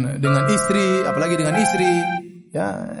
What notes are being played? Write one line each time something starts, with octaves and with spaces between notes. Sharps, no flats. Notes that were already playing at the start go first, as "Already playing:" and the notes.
C5 E5 D6 F6
F5 G5 G#5